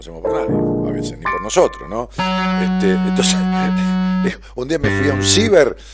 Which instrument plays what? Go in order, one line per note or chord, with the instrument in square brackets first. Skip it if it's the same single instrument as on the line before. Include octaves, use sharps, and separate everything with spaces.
[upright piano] E4 A4 C5
A#2 D3 E3 F3 G#3
C6 D6 A6 C#7 D7
[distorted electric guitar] F#3 A#5
[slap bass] G2